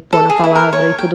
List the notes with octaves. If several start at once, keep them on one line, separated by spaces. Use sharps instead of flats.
A4
G#4
E4
A#4
C#5
G5